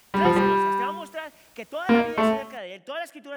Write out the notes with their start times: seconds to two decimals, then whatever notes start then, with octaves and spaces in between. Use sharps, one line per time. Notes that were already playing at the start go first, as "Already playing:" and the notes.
0.14 G3
0.25 F3
0.36 G3
1.89 A#3
2.17 A3